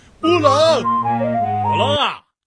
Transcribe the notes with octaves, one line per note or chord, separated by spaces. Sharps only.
G#2 G#3 D#6
C#6
D#6
A#2 A#3
C6
A#2 A#3 G#5
C#5
D#5
F5
G#2 G#3 F#5
A#5